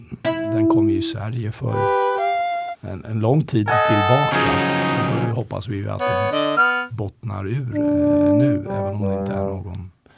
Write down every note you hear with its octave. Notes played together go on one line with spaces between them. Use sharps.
E4
G4 B4
F5
A4 D#5 F#5 G#5
C#3 F3 F#3 C#4 D#4 G#4
B3 C#5
D3 D5 D#5
B3 F6
D4
G3
G2